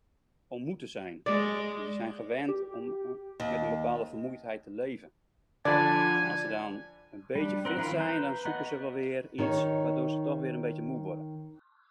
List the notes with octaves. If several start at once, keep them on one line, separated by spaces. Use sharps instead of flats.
G#3 D5
G4
D#2
D3 F3 D4 D5 G#5 B5 A6
G3 D4
C4 A#4 F#5
D#3 F3 E4 F4 A#4
B4 A#5 G6
B3 F#4 D#5 F#5
D#3 D#4 C#5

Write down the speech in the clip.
om moe te zijn. Dus die zijn gewend om uh, met een bepaalde vermoeidheid te leven. En als ze dan een beetje fit zijn, dan zoeken ze wel weer iets waardoor ze toch weer een beetje moe worden.